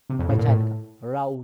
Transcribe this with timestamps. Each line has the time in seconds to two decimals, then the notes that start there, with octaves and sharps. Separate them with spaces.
0.10 C3
0.19 F2
0.29 A2
0.38 A#2
0.48 A2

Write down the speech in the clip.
ไม่ใช่นะครับเรา